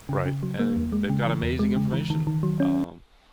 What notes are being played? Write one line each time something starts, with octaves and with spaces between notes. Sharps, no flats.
C#3
C#3
F#3
A#3
E2
G#3
C#3
E3
E2
G#3
C#3
E3
D#3
D#3
F#3
C#4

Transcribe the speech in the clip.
Right. And they've got amazing information. Um,